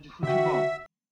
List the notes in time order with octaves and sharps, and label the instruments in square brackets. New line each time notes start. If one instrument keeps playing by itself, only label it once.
[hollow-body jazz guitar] D3 G5 [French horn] F#4 [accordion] E5